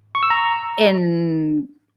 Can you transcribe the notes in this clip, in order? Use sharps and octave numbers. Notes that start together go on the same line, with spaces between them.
C#6
E6
A#5